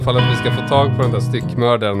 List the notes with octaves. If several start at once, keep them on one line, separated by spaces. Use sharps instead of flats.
B2
D3
B2 D#3 G#3 B3 D#4 F#4 B4
B2
A#2 D3
G#2 B2
B2 D#3
D3 F3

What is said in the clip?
fall att vi ska få tag på den där styckmördaren